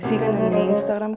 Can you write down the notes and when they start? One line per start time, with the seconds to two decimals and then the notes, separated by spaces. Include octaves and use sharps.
0.03 D2 C3 D#3
0.19 A3
0.35 A3
0.51 F#2 C#3 F3 G#3
0.67 G#3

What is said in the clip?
sigan en mi Instagram,